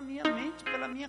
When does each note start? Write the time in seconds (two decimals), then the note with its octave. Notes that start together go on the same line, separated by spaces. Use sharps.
0.25 F3 D#4
0.66 C4 F4 G#4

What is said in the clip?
minha mente, pela minha